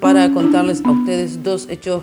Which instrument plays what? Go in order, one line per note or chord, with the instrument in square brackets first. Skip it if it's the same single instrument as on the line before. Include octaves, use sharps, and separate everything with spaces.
[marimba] C#4
E4
D4
B3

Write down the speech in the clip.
para contarles a ustedes dos hechos